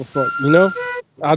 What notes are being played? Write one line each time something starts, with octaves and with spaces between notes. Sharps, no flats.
F6
B4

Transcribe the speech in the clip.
a fuck. You know, I'll